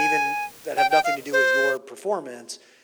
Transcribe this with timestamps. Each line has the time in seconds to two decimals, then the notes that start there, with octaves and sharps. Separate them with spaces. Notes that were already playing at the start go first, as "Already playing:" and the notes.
Already playing: G#5
0.77 G5
0.91 G5
1.05 F5
1.33 C5